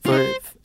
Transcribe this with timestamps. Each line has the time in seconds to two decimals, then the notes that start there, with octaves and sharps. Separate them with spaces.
0.06 F4
0.12 D#4
0.17 C5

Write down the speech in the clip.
For